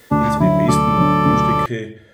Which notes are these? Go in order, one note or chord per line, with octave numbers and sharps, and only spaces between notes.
D2 D4
D3 F#3 E4
D2 A4 D5
D3 F#3
D2